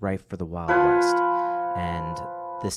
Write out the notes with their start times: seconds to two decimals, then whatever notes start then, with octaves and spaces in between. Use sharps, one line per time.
0.68 F3 B4 F#5 G#5